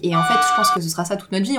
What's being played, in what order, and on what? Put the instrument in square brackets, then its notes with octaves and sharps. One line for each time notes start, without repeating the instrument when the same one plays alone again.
[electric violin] F#5 [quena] D6
[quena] D6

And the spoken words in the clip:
Et en fait, je pense que ce sera ça toute notre vie.